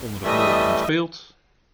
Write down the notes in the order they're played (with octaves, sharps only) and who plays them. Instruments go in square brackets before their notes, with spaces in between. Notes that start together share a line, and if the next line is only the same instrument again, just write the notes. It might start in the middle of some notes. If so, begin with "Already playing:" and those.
[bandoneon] E3 G3 A3 [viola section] D#5 E5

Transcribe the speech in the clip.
onder de gelovigen speelt,